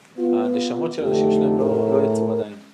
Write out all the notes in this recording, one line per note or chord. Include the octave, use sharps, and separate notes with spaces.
B3 F4
F2 D3 A3 D#4 G4
A2 A#4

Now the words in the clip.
הנשמות של הנשים שלהם לא, לא יצאו עדיין